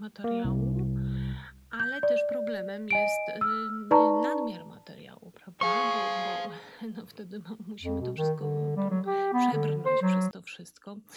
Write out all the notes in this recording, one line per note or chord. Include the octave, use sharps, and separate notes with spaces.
A#3
C2
G6
D5
D#5 G#5 D7
E6 F6
D#4 B4 D5 A5 A#5 C#6
G#4 C5 F5 C#6
F2
B2
D#3
D3
G3
F#3
G4
B3
D3
C5
F#3